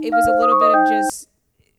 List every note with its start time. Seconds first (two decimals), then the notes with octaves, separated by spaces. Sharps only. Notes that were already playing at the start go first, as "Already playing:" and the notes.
Already playing: D#4
0.12 F5 F6
0.27 C5
0.42 D#6
0.52 C#6
0.61 D#5 D#6
0.74 D#4 G5 G6